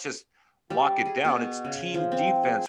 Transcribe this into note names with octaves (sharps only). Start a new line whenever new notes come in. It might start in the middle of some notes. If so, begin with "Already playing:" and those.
G3
G#4
B2
C#3
F3
C4
G#4